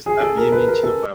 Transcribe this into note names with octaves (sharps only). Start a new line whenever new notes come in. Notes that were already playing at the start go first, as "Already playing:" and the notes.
G#4
A4
A#4
B4
A#4
A4